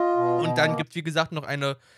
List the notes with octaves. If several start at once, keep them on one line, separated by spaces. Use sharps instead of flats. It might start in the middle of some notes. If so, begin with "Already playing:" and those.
Already playing: F4 D#5
B2
B2
A#3